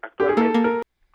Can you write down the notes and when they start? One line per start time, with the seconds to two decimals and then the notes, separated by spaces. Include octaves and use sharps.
0.20 G4
0.29 G#4
0.37 A#3 A4
0.54 A#3
0.64 A#4